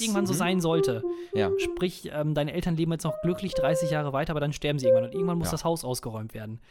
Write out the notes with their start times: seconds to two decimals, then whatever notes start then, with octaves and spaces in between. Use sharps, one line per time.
0.15 F4
0.44 F4
0.73 G4
1.03 F4
1.32 G4
1.46 G4
1.61 F4
3.07 D#5
3.23 D#5
3.52 C5
4.84 C5
5.14 G4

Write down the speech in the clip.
irgendwann so hm? sein sollte, Ja. sprich, ähm, deine Eltern leben jetzt noch glücklich 30 Jahre weiter, aber dann sterben sie irgendwann und irgendwann muss Ja. das Haus ausgeräumt werden.